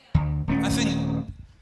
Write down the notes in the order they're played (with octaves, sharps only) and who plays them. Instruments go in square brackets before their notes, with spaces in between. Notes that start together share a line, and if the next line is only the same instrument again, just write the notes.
[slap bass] D2
D#1 A3 C#4